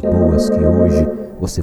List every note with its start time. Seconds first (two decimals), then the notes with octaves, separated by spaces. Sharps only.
0.03 G#3 A#3 F#4 A4 C5 D#5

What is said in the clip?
boas que hoje você